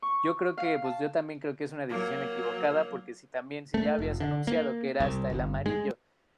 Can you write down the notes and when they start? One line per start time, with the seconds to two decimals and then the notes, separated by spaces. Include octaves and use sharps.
0.02 C#6
0.58 F5
0.84 A5
1.90 F#3 A#3
3.74 A3
3.99 F1
4.20 D3
4.47 A#3
5.00 C2
5.30 G1
5.66 G#3